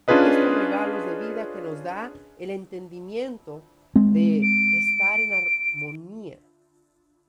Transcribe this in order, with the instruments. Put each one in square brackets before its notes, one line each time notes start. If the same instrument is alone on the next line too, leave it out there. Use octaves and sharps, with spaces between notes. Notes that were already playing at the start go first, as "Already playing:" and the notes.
[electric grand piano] C#4 D4 F4 G#4 B4 D#5
[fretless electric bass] G#3 C4
[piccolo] D7